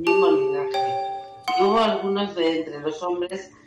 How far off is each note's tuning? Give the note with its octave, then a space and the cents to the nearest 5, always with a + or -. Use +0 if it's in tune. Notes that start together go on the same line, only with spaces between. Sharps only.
G4 +5 A5 -20
C#5 +0 G5 +0
F#5 +0 C6 +0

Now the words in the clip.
mismo linaje, y hubo algunos de entre los hombres